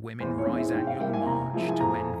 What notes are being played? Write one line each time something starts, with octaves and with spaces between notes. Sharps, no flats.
E2 C5
C#5
E3 G#3 C4
E5
G#2 G5
F5
G3 A#3 E4 G5
G#5
C3 A#5
F3 G#3 E4
G#5
F2 A#5